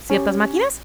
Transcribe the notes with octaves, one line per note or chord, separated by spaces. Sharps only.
C#4 G4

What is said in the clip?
ciertas máquinas.